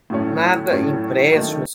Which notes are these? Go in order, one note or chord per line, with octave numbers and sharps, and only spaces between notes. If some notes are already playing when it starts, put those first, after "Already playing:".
A2 F#3 A3 C#4
A2 F#3 A3 C#4
D#3 F#3 A3